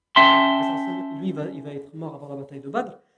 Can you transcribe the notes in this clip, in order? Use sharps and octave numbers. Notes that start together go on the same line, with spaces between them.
C#4 E5 G5 A5 C6